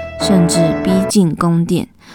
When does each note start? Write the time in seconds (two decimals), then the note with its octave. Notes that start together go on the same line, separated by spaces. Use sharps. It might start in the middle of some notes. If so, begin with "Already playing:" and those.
Already playing: E5
0.20 E2 D3 A3
0.53 E2 D3 A3 E5
0.88 B2 A3